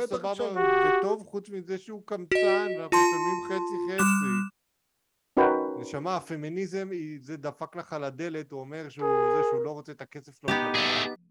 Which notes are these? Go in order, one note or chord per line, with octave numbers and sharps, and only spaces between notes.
F#4 G4
F#4 D#5
F4 A5 C6
G3 D6 F#6 E7
C#4 D#4 F#4 A#4 B4 G5
G#4 A#4
B3 D#4 G4
A3 G#4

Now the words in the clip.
סבבה. וטוב חוץ מזה שהוא קמצן ואנחנו משלמים חצי חצי. נשמה, הפמיניזם, זה דפק לך על הדלת, הוא אומר שהוא זה, שהוא לא רוצה את הכסף שלו בחזרה.